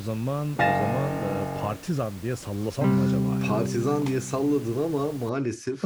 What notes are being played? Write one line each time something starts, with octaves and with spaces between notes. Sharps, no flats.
F#1 F5 G#5 A6 A#6 E7
C3 G3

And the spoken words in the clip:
zaman o zaman e, Partizan diye sallasam mı acaba? ya? Partizan diye salladın ama maalesef